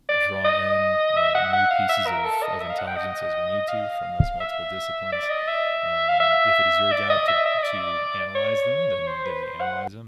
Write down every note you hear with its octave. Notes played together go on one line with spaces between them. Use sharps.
D5
D#5
E5
F#5
F#5
F5
E5
A#4
A4
D#5
E5
F5
F#5
G5
D#5
F5
E5
D5
D#5
E5
F5
E5
D5
D#5
E5
E5
D#5
D5
C#5
C5
B4
C5
F#5